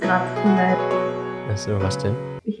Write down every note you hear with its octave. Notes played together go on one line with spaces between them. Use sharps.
B2 F#3 E4
G#4
F#4
G#4
B4
C#5
B2 F#3 C#5
C#3 F#3 B4